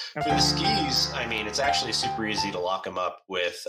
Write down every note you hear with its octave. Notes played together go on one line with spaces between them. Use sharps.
F5
D2 D3 F3 G5
G5
F5
G5
G5
A5